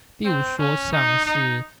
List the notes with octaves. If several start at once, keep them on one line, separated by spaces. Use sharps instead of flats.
C4
C#4
D#4
D#4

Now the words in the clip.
例如说，像是